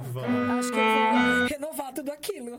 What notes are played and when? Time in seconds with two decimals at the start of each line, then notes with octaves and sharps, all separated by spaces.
0.23 B3
0.75 A3
1.12 B3 F#5